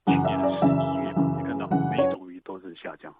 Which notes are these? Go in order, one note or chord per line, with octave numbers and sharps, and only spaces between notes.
F#2 C#3 E3 F#5
E5
D5
F#2 C#3 E3 E5
F#2 C#3 E3
F#2 C#3 E3 F#5
C#5